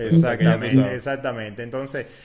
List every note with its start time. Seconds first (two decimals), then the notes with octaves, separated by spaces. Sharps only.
0.11 E3
0.41 E3
0.71 C3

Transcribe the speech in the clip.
Exactamente, exactamente. Entonces,